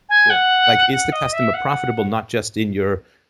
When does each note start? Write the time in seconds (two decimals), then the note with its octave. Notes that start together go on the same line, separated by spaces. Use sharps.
0.09 G#5
0.30 F#5
0.91 F#5
1.12 D#5
1.33 E5
1.54 F#5